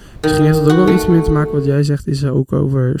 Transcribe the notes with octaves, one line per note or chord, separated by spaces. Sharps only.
D#3
F#4
A3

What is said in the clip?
misschien heeft dat ook wel iets meer te maken wat jij zegt, is ook over